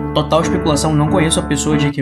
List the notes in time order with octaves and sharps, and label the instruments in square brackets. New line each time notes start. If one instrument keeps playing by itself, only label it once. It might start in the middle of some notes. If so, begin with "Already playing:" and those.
Already playing: [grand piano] D2 D3 A3
D2 D3 A3
D2 D3 A3
D3 A3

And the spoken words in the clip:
total especulação. Não conheço a pessoa J.K.